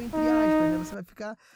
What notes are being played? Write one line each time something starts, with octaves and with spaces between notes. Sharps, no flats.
D#4